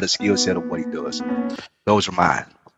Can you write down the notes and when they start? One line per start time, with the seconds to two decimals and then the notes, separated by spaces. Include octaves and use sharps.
0.20 B3 D#4
0.38 D#4
0.56 A#3
0.74 A#3
0.92 A#3
1.11 D#4
1.20 B3
1.28 A#3 C#4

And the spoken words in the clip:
the skill set of what he does. Those are mine.